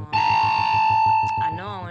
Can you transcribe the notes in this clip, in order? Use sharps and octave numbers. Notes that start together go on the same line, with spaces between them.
A5 A#5